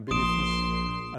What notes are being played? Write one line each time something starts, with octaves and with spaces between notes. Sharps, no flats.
A#1 C6 D#6 D7 E7